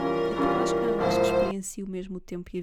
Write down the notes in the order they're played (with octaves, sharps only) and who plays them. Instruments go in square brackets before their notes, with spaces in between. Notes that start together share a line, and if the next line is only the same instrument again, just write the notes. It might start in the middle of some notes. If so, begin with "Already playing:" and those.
Already playing: [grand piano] E3 G3 C#4 F4 [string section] A#4
[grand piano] E3 G3 C#4 F4
[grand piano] G#2 F3 A#3 E4 [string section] C5